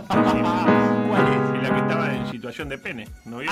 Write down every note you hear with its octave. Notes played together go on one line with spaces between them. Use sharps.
A#2 G#3 B3 D#4
A#2 G#3 B3 D#4
C#3 G#3 B3 G4
C#3 G#3 B3 G4